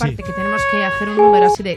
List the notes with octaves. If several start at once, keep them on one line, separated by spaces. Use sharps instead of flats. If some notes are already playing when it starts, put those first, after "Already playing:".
C#5
G#4 G#5